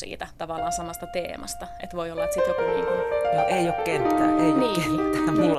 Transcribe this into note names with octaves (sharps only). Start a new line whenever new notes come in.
F5
D5
C5
A#4
A4
C5
A#4
D5
F5
G5
G5
F5
A4
G4
F4
D#4
D#4
D#4
D#4
D#4
G4
D#4
D4